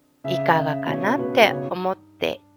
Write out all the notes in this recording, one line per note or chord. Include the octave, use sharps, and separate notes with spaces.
C#3 E5
C#3
B2 C#5
B2 B4
C#3 C#5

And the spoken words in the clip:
いかがかなって思って